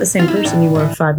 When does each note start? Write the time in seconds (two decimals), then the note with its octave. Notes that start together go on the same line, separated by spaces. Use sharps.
0.19 F4
0.28 E4
0.36 D#4
0.45 A2 E3 D4
0.75 A2 E3